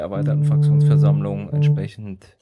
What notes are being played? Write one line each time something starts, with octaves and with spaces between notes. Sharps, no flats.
D3
D3